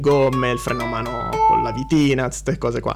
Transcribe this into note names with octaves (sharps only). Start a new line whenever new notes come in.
C6
C#5
D5
E4
E5
A4